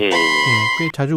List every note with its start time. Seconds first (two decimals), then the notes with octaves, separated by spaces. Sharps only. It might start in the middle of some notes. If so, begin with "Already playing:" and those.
0.11 B5 C6